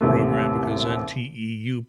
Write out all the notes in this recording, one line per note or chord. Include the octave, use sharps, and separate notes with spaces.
A1 D#2 C3 A3